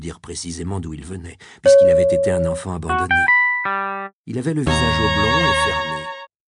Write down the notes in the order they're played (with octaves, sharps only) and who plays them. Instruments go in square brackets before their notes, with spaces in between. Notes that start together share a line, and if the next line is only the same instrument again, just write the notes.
[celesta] C#5
[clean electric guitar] F#4
G5
B5
G3
[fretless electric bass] D#2 [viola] C#5 A#5